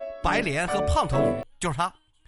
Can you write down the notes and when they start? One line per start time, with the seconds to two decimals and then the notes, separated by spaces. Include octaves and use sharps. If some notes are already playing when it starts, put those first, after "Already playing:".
Already playing: C#5 E5
0.24 D2 D3 G3 D4
0.68 D2 D3 A3 D5 F#5
1.12 D3 G3 B3 E4 C#5 E5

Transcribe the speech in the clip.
白鲢和胖头鱼，就是它，